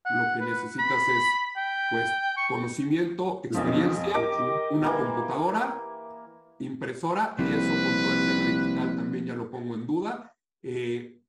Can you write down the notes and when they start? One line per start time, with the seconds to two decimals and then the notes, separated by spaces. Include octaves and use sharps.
0.05 F#5
0.41 B4
0.79 B5
1.57 G5
2.37 C#6
3.54 B1 F2 F3
4.14 G4 A#4 D#5 D6
4.84 E3 A#3
7.39 C2 F3 A#3 C4 B4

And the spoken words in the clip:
lo que necesitas es pues conocimiento, experiencia, una computadora impresora y eso con todo el tema digital también ya lo pongo en duda eh,